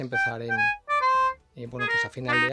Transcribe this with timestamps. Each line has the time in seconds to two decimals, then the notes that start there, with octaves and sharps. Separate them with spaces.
0.14 G5
0.50 G5
0.58 G#5
0.89 D5
1.01 C5
1.80 G#4
1.89 A#4
2.28 D4
2.32 D#4